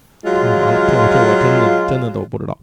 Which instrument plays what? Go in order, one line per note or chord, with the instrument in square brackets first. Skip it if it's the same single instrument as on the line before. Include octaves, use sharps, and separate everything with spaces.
[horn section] F#3 G#3 F4